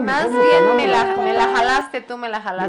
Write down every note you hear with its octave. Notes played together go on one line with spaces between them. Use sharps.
B4
G4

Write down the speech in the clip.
Más bien me la, me la jalaste, tú me la jalaste.